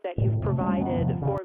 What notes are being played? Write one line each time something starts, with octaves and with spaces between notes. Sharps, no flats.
A2
F2 C3 A3
G3 A3 C#4
F#2 D#3 A#3 B3
F2 C3 D#3 F3
C#3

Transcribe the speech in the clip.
that you've provided for